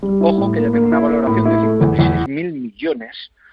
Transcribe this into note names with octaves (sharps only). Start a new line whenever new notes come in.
G3
E4
A2
A#3
A#3
E4
A#3
A2
E4
A3
E2
E2